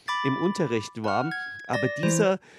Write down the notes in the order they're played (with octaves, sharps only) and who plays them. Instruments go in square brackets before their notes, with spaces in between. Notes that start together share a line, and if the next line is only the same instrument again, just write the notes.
[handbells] B5 D6 A6
F#5 F6
G#6
D5 A#6
[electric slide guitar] E3 [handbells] C5